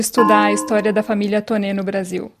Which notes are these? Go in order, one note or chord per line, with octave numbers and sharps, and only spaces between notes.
D#4 C5 B5 C6